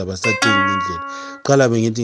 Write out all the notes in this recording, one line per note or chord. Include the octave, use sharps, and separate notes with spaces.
C5
C#4